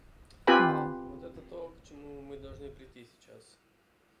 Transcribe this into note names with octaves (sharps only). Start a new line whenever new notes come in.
C4 F4 G4 B4 G#5 B5